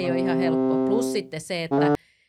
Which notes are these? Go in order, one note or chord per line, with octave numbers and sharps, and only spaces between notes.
C3
C#3
D3